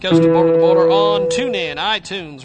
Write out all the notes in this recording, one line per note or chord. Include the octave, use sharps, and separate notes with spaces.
E3 B4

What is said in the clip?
coast to border to border on TuneIn, iTunes,